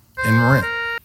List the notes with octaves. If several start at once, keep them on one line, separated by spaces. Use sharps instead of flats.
C5
A#4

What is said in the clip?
in rent.